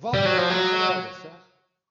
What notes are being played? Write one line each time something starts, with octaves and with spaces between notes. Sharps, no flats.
G3
F#3
F3
F#3